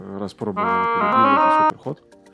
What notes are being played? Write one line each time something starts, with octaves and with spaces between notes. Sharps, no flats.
G#3
A#3
G#3
C4
C#4
D#4